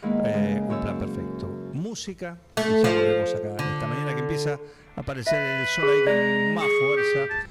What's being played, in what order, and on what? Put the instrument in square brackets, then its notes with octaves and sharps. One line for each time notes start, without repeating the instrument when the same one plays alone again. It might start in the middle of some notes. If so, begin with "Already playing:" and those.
[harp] D#3 G#3 A#3 B3 E4
C#3 G#3
F#2 C#5 E6
[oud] A3
F3
D3
[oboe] B4 [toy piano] E5
[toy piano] G#4
[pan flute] G#3 [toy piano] D5 [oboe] A#5
[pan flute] G#4 [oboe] C#6
[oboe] G4
A5